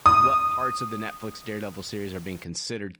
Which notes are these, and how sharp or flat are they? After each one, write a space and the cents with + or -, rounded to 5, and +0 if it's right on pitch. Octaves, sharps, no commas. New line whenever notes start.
D#6 -10